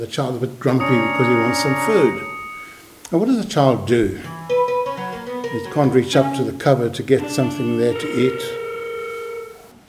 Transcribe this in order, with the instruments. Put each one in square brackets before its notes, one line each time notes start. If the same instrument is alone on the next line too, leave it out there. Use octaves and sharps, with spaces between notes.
[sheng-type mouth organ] C#4 D4 C#5 [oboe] A#5 [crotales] D#6 C#7
[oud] E3
B4
B4
C#4
F#3
A#3
B3
A#4
F#3
G2
[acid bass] C#4
[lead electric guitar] D4 D5
A4 A#4